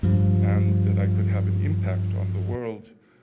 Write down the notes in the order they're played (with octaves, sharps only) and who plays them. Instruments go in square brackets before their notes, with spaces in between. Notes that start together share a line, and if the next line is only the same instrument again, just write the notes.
[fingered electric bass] G2 F3